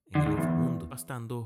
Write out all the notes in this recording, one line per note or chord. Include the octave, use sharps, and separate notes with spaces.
D3
G#2
E2